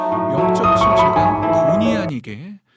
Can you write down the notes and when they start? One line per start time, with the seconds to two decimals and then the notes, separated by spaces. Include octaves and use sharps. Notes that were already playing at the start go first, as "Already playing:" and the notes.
Already playing: F#3 A3 D#4 F#4
0.12 A2
0.38 F#3 A3 E4
0.64 A2 D#6
0.81 C#6
0.90 F#3 A3 E4
0.99 B5
1.16 G#2 G#5
1.42 E3 A3 E4
1.68 G#2 D#5
1.85 C#5